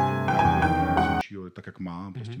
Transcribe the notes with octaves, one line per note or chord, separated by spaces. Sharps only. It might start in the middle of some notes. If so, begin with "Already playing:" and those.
Already playing: G2 C3 G#5
A3
E3 G5
G#5
E2
D#3 G5
C#4
G#3 F#5